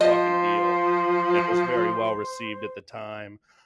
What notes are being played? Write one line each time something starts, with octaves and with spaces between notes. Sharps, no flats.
F3 C5 D#5